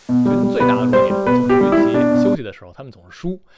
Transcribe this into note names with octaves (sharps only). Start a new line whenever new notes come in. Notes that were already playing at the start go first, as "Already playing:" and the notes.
B2
G3
G3
B2 B4
B2
G3 C5
G3
B2 B4
B2
G4
G3
E4
G3
B2 D4
B2